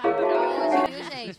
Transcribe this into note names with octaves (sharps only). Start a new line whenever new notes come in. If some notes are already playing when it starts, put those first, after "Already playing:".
E4 G#4 A#4 C#5 F5
F#4 E5 A5
B4 C5 G#5 A#5
D#4 E5 G#5
D4 G4 C#5 F#5 G#5 A5